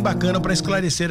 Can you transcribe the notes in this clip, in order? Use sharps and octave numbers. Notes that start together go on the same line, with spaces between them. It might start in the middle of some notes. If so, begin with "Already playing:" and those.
Already playing: A#2
F3
D#3
D#3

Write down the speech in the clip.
bacana para esclarecer